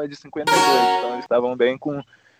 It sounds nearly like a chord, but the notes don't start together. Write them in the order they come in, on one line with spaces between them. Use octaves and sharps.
A#4 C#4 F#4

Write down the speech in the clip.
é de 52, então eles estavam bem com